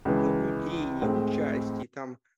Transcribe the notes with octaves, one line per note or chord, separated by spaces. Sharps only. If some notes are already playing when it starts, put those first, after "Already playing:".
C#2 C#3 E3
A2 G#3 C4